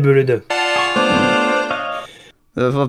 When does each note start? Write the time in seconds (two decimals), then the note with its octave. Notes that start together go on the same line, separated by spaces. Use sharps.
0.50 F4 D5 F#5 A5
0.76 G#4 C#6
0.96 A3 B3 D4 C5 C#5
1.70 C#5 D#5 F5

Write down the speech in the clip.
burde du. Mm. Det